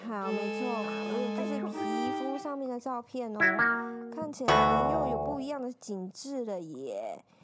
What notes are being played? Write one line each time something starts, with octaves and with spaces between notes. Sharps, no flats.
G#3 A4 G#5
D#4 G4
E4 F#4
A#3 F#4
D2 D#3 E3 B3 F#4